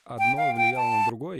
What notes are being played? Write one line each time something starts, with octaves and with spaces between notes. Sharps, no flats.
G5
F5
G5
A5